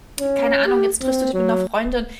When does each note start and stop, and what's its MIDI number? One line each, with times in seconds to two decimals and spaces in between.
0.20 0.61 61
0.66 0.88 67
1.02 1.31 60
1.34 1.63 54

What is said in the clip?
keine Ahnung, jetzt triffst du dich mit einer Freundin.